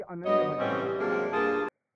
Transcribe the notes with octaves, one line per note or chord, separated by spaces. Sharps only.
G2 F#3 B3 C#5 D#5
A2 C3 E3 G3 C4 C#4
C3 F#3 G#3 A#3 D4
G2 A#3 F4 G#4 A5